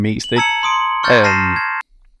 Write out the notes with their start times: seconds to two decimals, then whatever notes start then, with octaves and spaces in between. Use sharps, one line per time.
0.24 F#7
0.36 A5 A#5 E6 G#6 C#7 F#7
0.63 C6 D#6 D7
1.03 C#6 F6 G6 A6
1.23 A5 F6 A#6 C7 D#7 E7
1.56 G#6